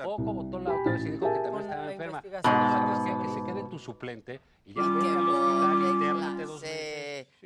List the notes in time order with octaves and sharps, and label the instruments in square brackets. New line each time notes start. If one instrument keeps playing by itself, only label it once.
[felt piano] C2
G4 G5 G#5 B5
A1 A6
G4 G#4 A#4 E5 G#5 A5
G5
[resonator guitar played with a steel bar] G#2 B2
[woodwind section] G3 C#4 F4 [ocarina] D6